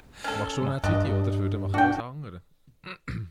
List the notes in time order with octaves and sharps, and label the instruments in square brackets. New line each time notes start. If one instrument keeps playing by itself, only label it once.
[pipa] C#4 A4
[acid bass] G2 [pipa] D4 D#5
[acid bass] D4 [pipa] F#4 G5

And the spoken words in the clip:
Machst du noch das Video, oder? Für dann mache ich alles andere.